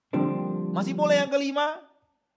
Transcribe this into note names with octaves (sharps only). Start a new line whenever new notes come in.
D3 F3 G3 A#3 C4 D4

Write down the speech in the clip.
Masih boleh yang kelima?